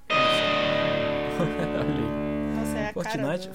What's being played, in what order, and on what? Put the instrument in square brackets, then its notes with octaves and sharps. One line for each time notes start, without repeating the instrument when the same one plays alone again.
[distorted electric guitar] D2 D#5